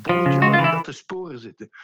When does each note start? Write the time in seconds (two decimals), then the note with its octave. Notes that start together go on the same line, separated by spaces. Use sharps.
0.09 F3
0.26 C#3
0.42 G#3 F#4
0.53 F4
0.59 E3
0.64 E4